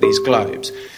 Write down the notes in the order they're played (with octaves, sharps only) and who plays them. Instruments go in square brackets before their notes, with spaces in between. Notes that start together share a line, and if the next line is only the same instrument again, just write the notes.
[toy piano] G4